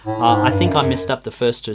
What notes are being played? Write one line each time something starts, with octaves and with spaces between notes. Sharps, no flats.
A2
G#2
G2
F#2
F#2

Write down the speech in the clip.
Uh, i think i messed up the first two.